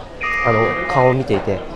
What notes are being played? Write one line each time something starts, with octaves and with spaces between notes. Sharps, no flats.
D6 D#6 A#6 C7 D7 D#7